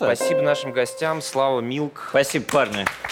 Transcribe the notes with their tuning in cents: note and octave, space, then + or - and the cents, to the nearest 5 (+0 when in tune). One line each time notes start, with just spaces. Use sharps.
C5 +10